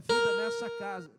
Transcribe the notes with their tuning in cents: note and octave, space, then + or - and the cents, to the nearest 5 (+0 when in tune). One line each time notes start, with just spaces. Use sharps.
A#4 +5